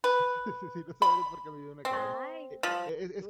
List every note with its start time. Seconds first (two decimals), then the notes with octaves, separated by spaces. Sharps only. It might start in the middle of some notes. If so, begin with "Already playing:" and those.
0.04 B4
1.02 B5
1.85 C4
2.63 F3